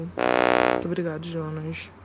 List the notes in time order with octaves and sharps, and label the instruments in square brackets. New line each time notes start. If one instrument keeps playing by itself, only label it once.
[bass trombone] B1